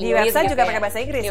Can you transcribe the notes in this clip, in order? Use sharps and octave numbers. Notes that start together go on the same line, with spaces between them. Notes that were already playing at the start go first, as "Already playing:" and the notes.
D5
G5
F#5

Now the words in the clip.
Di website gitu juga ya. pakai bahasa Inggris di ya.